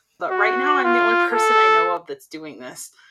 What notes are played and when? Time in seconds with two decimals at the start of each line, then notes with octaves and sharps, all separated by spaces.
0.31 F#4
0.84 F4
1.32 A4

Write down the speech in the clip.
But right now, I'm the only person I know of that's doing this.